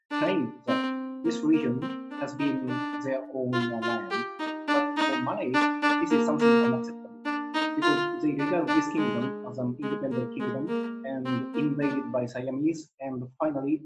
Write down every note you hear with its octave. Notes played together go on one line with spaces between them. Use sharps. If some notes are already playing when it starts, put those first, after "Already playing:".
D4
C4
A#3
A#3
C4
D4
D#4
D4
F4
F4
G4
D#4
D4
D#4
D4
D4
A#3
A#3
D4
D#4
F4
D4
D4
G#3
G#3
A#3
G#3
A#3
C4
A#3
D4